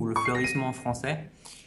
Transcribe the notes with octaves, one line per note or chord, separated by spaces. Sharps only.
C#6
C7
A#6
D#7